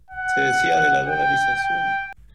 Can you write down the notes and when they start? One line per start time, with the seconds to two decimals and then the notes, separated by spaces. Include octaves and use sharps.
0.11 F#5
1.07 G5
1.55 G5